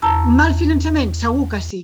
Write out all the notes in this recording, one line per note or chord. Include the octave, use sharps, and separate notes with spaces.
E2 A5 A#5 E6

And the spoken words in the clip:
Mal finançament? Segur que sí.